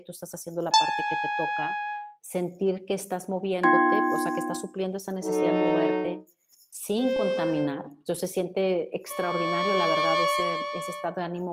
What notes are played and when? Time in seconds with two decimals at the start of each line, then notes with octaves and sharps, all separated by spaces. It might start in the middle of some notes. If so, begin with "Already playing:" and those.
0.74 G#5 A5
3.63 B3 D#4 F4 G5 C6 G#6
5.23 F#3 D#4 A4
6.99 C5
9.13 D5 C#6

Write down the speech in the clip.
tú estás haciendo la parte que te toca, sentir que estás moviéndote, o sea, que estás supliendo esa necesidad de moverte sin contaminar. Entonces se siente extraordinario, la verdad, ese, ese estado de ánimo